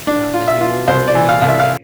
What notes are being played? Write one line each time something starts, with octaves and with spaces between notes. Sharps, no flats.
D4
F4
E5
F4
C2 C5
D5
E3
F5
C2
E5
F5